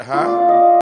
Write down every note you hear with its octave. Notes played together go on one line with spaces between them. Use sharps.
F4
D5
F5
D#5